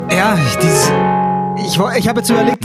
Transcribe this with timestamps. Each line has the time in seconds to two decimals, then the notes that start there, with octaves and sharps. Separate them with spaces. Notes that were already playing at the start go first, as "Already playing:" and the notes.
Already playing: E2 C#3 F#3
0.09 D#5
0.37 D#5
0.45 C#5
0.58 F#4
0.66 G#4
0.74 A4
0.82 C#3 F#3 C#4 C5
2.29 C#3 E3 C4 D#4 G#4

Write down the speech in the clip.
Ja, dieses ich, ich habe jetzt überlegt.